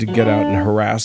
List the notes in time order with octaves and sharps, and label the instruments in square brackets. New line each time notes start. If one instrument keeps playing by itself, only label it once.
[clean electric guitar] F#3
A#3
F#4
D4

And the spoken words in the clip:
to get out and harass